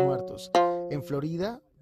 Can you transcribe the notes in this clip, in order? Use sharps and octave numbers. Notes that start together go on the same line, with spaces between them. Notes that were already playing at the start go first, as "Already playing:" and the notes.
Already playing: F#3
F3